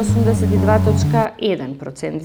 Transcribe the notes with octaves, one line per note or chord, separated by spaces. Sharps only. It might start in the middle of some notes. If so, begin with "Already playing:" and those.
Already playing: G#3
G#2
G#2
F#2
F#2
F#2
C#3
D3